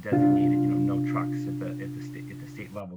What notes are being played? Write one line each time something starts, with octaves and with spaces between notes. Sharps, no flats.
C3 D4 F4